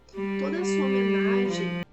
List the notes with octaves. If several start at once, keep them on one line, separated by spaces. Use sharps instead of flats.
G3
G3
F3